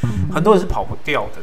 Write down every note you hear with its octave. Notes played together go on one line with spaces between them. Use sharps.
A#2
G#3
F#2
D3
F#3